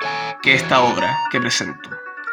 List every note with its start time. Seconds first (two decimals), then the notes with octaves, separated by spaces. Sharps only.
0.02 A4 C#5 G#5
0.45 E2 E3 F#4
0.74 F#2 A2 C3 G#3 F4 A#5
0.99 A#5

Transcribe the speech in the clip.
que esta obra que presento.